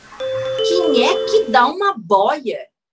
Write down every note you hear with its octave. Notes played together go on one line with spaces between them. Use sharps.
C5
C5
A4
C5
A4
C5
A4